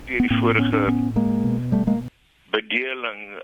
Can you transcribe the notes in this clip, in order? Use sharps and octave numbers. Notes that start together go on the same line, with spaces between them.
B3
A2 A#3 C4
B3 C#4
C4 D4
B3 C#4
G#3 A#3
B2
G3 A3
G#3 A#3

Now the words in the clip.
deur die vorige bedeling